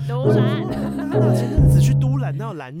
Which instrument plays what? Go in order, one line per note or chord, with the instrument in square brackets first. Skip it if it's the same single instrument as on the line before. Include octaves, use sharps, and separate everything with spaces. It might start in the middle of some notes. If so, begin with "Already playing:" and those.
Already playing: [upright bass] C#3
[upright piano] B2 G#3 C#4 E4
C#2
B2 G#3 C#4 E4
[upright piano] E1 [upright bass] C#3